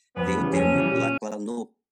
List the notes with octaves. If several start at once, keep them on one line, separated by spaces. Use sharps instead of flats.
F2 B3
C#3 E3 G3
F2 C#4
C#3 E3 G3
A#2